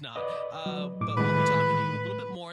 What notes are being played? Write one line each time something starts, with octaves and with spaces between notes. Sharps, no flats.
B4 D5 D#5
F#3
A2 D6
A2 D#3 G#3 B4